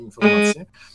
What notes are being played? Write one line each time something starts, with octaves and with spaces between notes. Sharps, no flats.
G#3